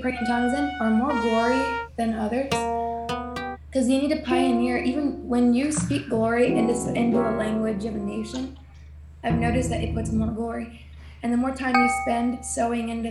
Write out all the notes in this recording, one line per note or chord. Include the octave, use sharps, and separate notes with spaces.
F#5
A#4
A#3
B3
G4
F4
E3 G#3 C4 C#4 E4 F#4
C#3 F#3 B3
F4 G4 A#4 C#5 E5
F4
A1 D#2 E3
G5 D#6 C#7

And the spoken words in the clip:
pray in tongues in are more glory than others. Because you need to pioneer, even when you speak glory into, into a language of a nation, I've noticed that it puts more glory. And the more time you spend sowing into